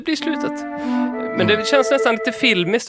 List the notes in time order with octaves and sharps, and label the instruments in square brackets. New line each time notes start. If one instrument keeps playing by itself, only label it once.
[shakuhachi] B3 [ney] D4
[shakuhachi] F5
B3
[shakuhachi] A4 [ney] E5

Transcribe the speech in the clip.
blir slutet. Men det känns nästan lite filmiskt